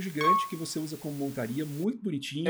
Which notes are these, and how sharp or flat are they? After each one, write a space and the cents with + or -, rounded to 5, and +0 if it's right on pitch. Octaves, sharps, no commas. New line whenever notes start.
C#6 -10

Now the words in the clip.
gigante que você usa como montaria, muito bonitinho.